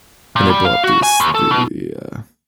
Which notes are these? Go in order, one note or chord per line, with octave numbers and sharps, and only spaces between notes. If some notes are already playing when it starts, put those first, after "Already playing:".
A#2
G3
F5
F#4
G#5
D#2
A4
B2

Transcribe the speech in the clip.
and they blow up the the uh,